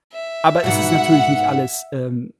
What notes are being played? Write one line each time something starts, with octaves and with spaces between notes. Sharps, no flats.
E5
G#2 B2 F#5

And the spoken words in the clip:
Aber es ist natürlich nicht alles ähm,